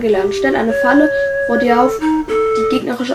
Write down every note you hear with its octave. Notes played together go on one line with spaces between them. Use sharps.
G4
C#5
A4
D#4
A4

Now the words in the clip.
gelernt. Stellt eine Falle, vor der auf die gegnerische